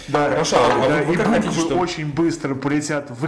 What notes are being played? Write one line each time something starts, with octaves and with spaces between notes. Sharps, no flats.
D3
E3
D3
C#3
D3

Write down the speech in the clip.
Да, Хорошо, а и, вы- да, вы и как хотите, чтобы- очень быстро полетят в